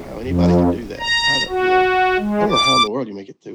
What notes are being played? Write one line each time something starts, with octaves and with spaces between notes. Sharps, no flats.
F2
A#5
F#4
G#3
D6